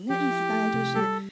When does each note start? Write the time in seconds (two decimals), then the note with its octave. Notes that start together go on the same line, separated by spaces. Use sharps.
0.09 F3 G4
0.32 E4
0.53 A3
0.74 C3
0.95 G3 A4